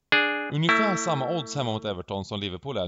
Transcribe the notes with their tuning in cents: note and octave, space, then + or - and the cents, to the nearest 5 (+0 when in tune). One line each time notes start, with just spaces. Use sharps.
D4 +0 G#4 +0
A3 +35 E4 +0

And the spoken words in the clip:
ungefär samma odds hemma mot Everton som Liverpool är.